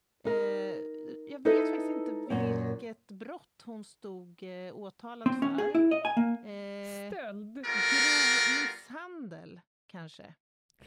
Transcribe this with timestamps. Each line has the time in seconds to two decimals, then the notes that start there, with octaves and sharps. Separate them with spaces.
0.25 D#4 A#4
1.45 D#4 E4 A4 B4 D#5
2.30 F#2 A#2
5.26 C4
5.42 C#4
5.58 G#4
5.75 E4
5.91 D#5
6.05 G#5
6.17 A#3
7.65 G3 B3 F4 F#4 A4 A#4